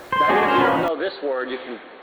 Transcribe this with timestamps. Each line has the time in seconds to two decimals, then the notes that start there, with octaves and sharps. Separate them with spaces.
0.12 C5
0.29 G#3 D4 F#4 G#4
0.46 C#4 A#4 C5
0.58 C#4 D4 F#4 A#4 B4
0.73 E3 D4 D#4